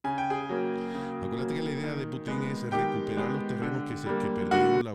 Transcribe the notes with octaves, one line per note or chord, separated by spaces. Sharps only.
C#3 G#5
G5
G#4 G#5
F#3 A#3
C#3
F#3 A#3
D#3
G#3 B3
D#3 G4 G5
G#3 B3
D3
G3 A#3
D3 F#4 F#5